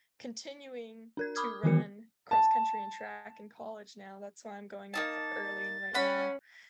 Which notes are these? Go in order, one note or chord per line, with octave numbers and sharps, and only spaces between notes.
D4 A#4 G#6
B5 D6 D#6 F6 G#6
D#3 E3 B3 F#4 A#4 C#7
A5
A#3 D#4 A5 A6
C#4 F#5 B5